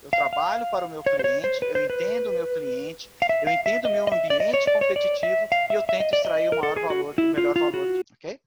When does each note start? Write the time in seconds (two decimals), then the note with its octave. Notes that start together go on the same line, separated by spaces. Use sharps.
0.13 F5
0.33 F5
1.06 C#5
1.19 C5
1.24 C#5
1.44 C5
1.62 B4
1.75 C5
1.90 B4
3.22 F5
3.29 E5
3.47 F5
3.66 E5
3.85 D#5
4.07 D#5
4.12 E5
4.30 D5
4.40 D#5
4.54 C#5
4.67 D5
4.81 C#5
4.96 D5
5.23 E5
5.52 F5
5.70 E5
5.89 E5
6.00 D#5
6.13 D5
6.25 D#5
6.52 A#4
6.63 A4
6.76 G#4
6.90 F#4
7.18 E4
7.38 F4
7.56 F4
7.74 F#4